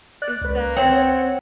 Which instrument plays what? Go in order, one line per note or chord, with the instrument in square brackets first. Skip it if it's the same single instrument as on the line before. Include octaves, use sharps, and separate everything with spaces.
[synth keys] D5 F#6
C#2 B4
[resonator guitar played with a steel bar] C4 [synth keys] C#5 F#5